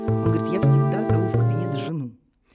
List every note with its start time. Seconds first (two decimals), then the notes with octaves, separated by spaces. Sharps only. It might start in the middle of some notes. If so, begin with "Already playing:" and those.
Already playing: A3 E4 G4
0.08 A2
0.26 A2
0.63 C#3
1.09 A2
1.33 A#2 C#3 G3 D4 F4